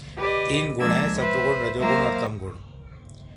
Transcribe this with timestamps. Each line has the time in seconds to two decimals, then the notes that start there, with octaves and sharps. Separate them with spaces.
0.17 G4 B4 D5 D#5
0.79 F3 G#3 A#3 D4 E6 G#6
1.18 B4 C5 E5
1.80 F#3 A#3 A#4 C5 E5 F5